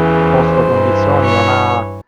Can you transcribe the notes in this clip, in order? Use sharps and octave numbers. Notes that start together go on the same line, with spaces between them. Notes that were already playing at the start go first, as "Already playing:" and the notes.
Already playing: E2 C#3 E3
C5
G2 E3
C#5